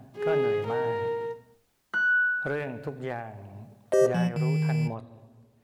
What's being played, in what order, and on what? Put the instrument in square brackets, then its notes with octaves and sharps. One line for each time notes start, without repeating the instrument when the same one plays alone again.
[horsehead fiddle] G#4
A#4
[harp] F#6
[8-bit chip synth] G4 C5 D#5
F3
D#3